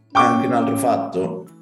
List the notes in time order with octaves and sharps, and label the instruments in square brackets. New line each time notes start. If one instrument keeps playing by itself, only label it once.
[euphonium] C#4 [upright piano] G5 C#6 D6